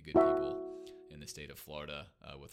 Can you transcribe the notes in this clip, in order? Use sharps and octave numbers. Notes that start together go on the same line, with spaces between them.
E4 F#4 E5